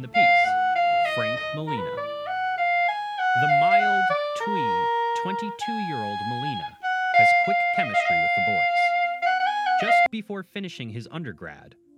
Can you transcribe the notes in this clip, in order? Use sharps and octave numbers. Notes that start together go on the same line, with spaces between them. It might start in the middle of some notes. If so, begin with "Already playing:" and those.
F5
F#5
F5
D#5
D#5
A#4
B4
D5
F#5
F5
G#5
F#5
F5
F5
F#5
D5
A#4
G#5
F#5
F5
F5
F5
D#5
F5
D#5
F5
F5
F#5
F#5
G#5
F#5
D#5
F5